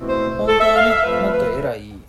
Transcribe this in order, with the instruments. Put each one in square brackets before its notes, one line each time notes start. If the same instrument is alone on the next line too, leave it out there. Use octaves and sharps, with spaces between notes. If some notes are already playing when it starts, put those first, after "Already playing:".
Already playing: [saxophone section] B2 A3 C4 E4
C5
A4
E5
F5
E5
F3 A3 C4 B4
B4